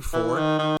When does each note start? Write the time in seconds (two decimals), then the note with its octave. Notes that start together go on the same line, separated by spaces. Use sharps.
0.13 E3
0.37 D#3
0.59 D#3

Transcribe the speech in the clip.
for,